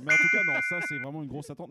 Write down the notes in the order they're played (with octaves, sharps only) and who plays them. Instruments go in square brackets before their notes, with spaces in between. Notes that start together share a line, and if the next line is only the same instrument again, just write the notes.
[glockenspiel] F#6 C7 D7